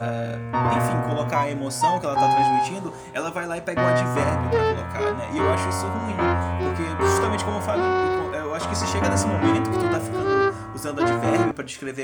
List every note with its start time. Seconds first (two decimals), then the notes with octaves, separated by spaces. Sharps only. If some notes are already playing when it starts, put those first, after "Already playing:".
Already playing: A#2
0.53 B2 A#5
0.61 A5
0.64 A#2 A#5
0.75 B2
1.35 B5
1.81 A#5
1.88 A5
2.15 C3 G#5
3.77 B2 D#5
4.16 F2
4.51 A#4
4.58 A4
4.98 G#4
5.38 F#2 G4
6.19 F2 F4
6.59 F#4
6.99 F#2 G4
7.75 F4
7.80 F#4
8.61 F2
8.81 F#2
9.02 G2
9.41 A2 E4
9.71 F#4
9.82 F4
10.12 F#4
10.23 G4
10.99 E4
11.03 A#2 F4
11.24 A2
11.34 F4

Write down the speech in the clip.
Uh, enfim, colocar a emoção que ela está transmitindo, ela vai lá e pega um advérbio para colocar, né? E eu acho isso ruim, porque justamente como o Fábio, eu acho que se chega nesse momento que tu tá ficando usando advérbio para descrever